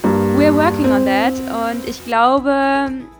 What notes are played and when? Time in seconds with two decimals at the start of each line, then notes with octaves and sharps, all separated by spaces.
0.04 G2 A#3
0.84 C4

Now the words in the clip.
we're working on that. Und ich glaube,